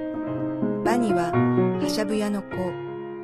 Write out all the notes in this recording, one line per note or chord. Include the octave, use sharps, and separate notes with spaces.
D#4
D#4
G#3
F4
F4
B2
F#3
D4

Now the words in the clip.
バニはハシャブヤの子、